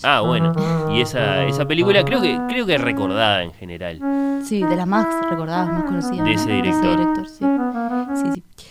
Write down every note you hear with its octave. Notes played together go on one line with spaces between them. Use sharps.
E3
E3
D#3
E3
D#3
C#3
C#3
B2
C#3
B3
C#4
C#4
D#4
E4
D#4
E4
D#4
C#4
B3
D#4
D#4
B3
D#4
C#4
B3
A#3
B3
C#4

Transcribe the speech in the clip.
Ah, bueno. Y esa, esa película creo que, creo que es recordada en general. Sí, de las más recordadas, más conocidas. De ¿no? ese director. sí. Sí, sí.